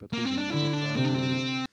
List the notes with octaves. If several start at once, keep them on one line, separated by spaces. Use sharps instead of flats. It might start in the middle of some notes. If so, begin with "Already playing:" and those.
A#3
C4
D4
D3 E4
D4
C3 C4
D4
C4